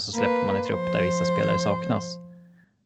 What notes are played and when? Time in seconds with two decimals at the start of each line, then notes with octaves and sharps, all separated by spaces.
0.15 A#3 B4
0.68 F3 C5